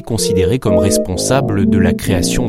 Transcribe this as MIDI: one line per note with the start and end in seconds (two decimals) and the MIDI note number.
0.18 0.50 53
0.18 0.50 69
0.18 0.50 70
0.67 1.00 57
0.67 1.00 63
0.67 1.00 66
0.67 1.00 71
0.67 1.00 75
1.12 1.55 32
1.60 1.93 47
1.60 1.93 55
1.60 1.93 57
2.06 2.45 34
2.06 2.45 53
2.06 2.45 60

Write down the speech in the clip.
considéré comme responsable de la création